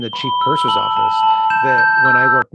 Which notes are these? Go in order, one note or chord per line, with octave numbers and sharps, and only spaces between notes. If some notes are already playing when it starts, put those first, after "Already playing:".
Already playing: G7
B5
E6
A5 F#7
A5
A5
G6 E7
G6
E6